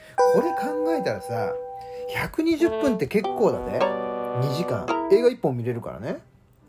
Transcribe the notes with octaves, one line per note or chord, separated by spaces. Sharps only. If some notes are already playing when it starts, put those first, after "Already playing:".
B4 G5
A3
B2 G4
G3 C#5 D5 A#5
E4 G#4 A#4 A#5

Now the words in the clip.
これ考えたらさ、120分って結構だぜ。2時間。映画1本見れるからね。